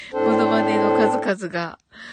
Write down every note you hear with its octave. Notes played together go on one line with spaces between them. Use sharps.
A2 C4 D4 A4 C5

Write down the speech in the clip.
モノマネの数々が。